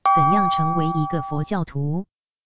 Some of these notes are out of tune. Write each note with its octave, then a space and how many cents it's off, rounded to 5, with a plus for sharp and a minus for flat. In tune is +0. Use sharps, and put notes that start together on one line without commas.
G5 +0 D6 -40